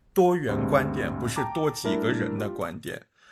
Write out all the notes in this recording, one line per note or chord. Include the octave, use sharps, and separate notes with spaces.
D2 G2 G3 G#3 C4
G5 A5 A#5 D6
G3 A3 D4 E4 A#4 E5
F4 G4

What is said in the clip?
多元观点不是多几个人的观点，